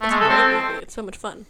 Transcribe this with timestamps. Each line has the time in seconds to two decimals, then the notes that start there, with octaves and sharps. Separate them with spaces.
0.01 A3
0.11 G#3
0.20 A4
0.29 C4